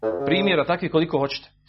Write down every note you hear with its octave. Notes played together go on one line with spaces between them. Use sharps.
A2
F2
C#3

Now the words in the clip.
Primjera takvih koliko hoćete.